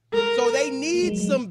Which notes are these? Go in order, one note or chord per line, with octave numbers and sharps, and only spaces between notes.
G#3 A#4
A#3
G#3
F#3
G#3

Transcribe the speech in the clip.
So they need some